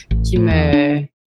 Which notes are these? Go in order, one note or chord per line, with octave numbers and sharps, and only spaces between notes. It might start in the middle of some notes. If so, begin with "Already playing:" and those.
A1
A2
E2
D4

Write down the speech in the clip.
qui me